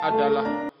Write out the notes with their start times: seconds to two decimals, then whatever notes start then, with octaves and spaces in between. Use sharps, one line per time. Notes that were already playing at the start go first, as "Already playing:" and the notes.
Already playing: F5 A5
0.10 A3
0.27 A#4
0.45 D4 A#5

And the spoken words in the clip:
adalah